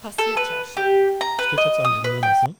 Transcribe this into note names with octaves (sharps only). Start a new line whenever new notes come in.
A4
B4
G4
A#5
B4
D#5
D#6
B4
G5